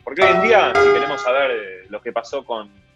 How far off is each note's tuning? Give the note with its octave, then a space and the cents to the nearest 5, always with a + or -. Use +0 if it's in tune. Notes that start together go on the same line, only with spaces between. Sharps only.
F#4 +40 E5 +0
G#4 -35 F5 +0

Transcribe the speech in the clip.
Porque hoy en día, si queremos saber eh, lo que pasó con,